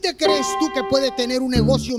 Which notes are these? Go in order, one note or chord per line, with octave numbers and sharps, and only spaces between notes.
G4 C6
D2 D3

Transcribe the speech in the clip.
te crees tú que puede tener un negocio